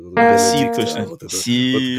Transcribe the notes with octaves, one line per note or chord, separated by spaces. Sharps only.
A#3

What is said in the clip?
А, Сид, точно. Вот, это, Сид.